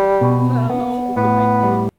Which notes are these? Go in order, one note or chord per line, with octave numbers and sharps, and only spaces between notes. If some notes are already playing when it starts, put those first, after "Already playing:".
Already playing: G3
B2
B3
A2 B3
G3